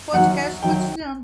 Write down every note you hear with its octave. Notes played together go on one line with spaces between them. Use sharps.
F#2 D#3 F#3 F#5
F#2 D#3 F#3 G5